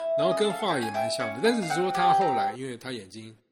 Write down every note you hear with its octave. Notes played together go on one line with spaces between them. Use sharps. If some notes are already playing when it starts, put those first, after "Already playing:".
Already playing: E4
C#4
D#5
A4 E5
F5
F#5
C#4 G5
G#5
E4 G5
C#4 F#5
D#4 F5
F5
C4 F#5
G4 G#5
C4 A#5